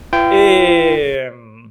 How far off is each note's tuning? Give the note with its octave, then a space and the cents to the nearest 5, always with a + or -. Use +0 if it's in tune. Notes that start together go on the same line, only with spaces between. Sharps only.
F4 -45 B4 +15 G5 +0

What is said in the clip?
e,